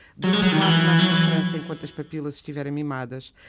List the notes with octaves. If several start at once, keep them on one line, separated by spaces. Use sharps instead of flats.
F#3
G#3
F#3
D#3
E3
F#3
E3